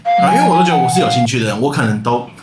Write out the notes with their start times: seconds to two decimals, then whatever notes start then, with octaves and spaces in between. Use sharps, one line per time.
0.06 F5
0.28 G#5
0.51 G#5
0.72 F#5
0.94 F#5
0.99 F5